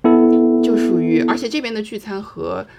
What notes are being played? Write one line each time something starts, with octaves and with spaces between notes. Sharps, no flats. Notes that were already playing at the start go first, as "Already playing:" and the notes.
B3 E4 A4